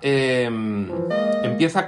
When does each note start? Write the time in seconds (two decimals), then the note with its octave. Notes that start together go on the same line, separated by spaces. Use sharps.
0.89 E3 F3
1.10 G#3 A#3 D#5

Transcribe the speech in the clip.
eh, empieza